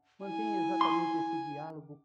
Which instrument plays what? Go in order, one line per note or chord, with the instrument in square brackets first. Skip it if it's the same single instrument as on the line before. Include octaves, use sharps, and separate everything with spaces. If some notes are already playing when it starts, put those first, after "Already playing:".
[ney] E4 [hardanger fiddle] G#5
[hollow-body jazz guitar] C6